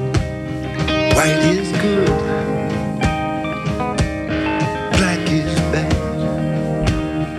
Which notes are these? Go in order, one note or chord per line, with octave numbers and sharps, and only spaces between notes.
D#4
F#1 G#3
G5
D6
B3
D5
A5
D#2 C5
G#1